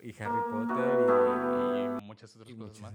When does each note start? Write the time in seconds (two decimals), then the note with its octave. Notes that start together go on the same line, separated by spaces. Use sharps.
0.25 A#3
0.69 B2 E4 F#4
1.07 A3 B3 E4 G4